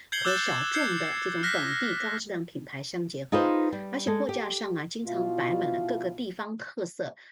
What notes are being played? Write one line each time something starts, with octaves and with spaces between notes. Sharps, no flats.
G6 G#6 C7 C#7 F#7 G7
D6 E6 F#6 G6 A6 E7
G6 G#6 C7 C#7
F6 F#6 A#6 B6
D#4 F4 G#4 B4 C5
G3
G#3 A4
G4
B2 E4 F4